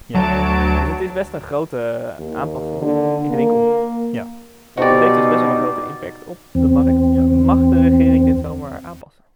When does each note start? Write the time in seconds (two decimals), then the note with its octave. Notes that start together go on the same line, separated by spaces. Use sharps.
0.14 D2 F#3 A5 D7
2.19 D#2
2.82 D3
3.30 A#3
4.77 B2 D#4 F#4 G4 C5 D5
6.55 E2 C4